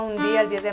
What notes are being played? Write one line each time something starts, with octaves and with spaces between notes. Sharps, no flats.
D4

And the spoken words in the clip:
un día, el 10 de